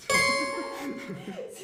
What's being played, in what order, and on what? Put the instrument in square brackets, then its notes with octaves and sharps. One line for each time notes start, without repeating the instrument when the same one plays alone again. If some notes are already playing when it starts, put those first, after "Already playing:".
[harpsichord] C#5 C6